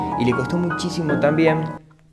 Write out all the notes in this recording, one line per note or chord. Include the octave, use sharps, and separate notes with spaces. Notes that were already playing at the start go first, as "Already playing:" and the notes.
Already playing: F1 D#2 C#3 G#3 D#4 F#5 A#5 B5
G#5 B5
C#6 F6
D#6 F#6
B1 A#2 F3 F6 G#6
D#6 F#6
G#5 B5